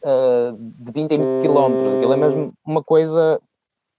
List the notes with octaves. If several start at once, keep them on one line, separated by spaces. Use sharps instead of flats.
C3